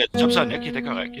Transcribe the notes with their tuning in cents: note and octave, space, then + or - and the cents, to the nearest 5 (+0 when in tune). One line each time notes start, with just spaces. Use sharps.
B3 -45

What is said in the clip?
y a du Subsonic qui était correct. Qui